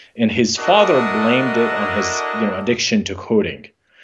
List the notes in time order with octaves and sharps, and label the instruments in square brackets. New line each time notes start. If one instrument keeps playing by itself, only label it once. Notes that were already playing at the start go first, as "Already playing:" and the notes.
[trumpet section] D4 E4 F#4 A4 A#4 D#5